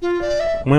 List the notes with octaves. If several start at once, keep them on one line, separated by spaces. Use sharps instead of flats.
F4
D5
E5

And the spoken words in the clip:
uma